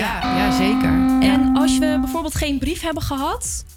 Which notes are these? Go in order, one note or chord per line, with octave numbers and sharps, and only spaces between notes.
C4 F#5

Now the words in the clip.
Ja, ja. zeker. En als we bijvoorbeeld geen brief hebben gehad...